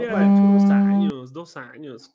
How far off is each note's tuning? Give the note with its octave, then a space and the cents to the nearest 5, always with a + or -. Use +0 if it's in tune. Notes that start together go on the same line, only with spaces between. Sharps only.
G3 +25